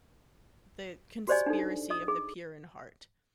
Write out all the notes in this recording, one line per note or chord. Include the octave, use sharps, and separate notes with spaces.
F#4 G4 C5 D5 D#5 G#5
D4 D#4 A4
D#5 D#6
G#4